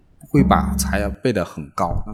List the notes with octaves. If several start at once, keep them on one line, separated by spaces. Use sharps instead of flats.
G#1 C#2 F#3 G#3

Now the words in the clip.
会把茶叶焙得很高。